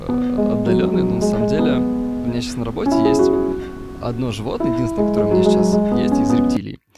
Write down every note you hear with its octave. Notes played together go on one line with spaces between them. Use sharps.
B3
G#3
F#3
F#3
G#3
G#3
B3
C#4
E4
G#4
F#4
F#4
E4
G#3
G#3
F#3
G#3
F#3
G#3
B3
C#4
B3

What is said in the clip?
отдаленное, но на самом деле у меня сейчас на работе есть одно животное, единственное, которое у меня сейчас есть из рептилий.